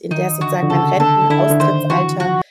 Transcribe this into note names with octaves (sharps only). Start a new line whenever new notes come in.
D#3 D#4
D3 F#4
D3
C#3 A4
D3 A4
D3 E4
D3
D#3 C5
E3 F#4
F3 F#4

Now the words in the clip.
in der sozusagen mein Rentenaustrittsalter